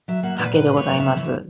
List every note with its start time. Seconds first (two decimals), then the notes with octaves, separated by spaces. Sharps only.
0.08 F#3 E5
0.23 A#3 F#5
0.39 A#2 B4
0.54 E3 B4
0.69 A#3
0.77 C#5
0.85 F#2
1.00 C#3 E5
1.15 E3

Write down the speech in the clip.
竹でございます。